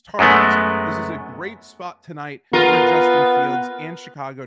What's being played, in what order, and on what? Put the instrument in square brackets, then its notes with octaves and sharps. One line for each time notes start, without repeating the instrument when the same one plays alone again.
[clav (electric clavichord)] F#2 G#3 A3 B3
[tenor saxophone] B3 [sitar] F4 A#4